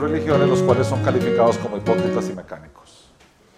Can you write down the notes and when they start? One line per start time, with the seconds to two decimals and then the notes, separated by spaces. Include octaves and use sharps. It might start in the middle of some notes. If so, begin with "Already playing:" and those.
Already playing: F#2 A#3
0.30 C#3 F#3
0.69 G#2 C#4
0.95 D#4
1.08 F#3
1.21 A#3
1.47 G#2 G#3
1.86 F#3 C#4
1.98 C#4
2.06 D#4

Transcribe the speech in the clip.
religiones, los cuales son calificados como hipócritas y mecánicos.